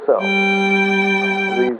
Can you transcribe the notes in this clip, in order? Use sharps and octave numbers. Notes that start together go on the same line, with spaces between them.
G3 G5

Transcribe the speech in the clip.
so. The